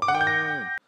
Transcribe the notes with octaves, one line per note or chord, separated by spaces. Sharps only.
D6
F#5
G5
G6
A#6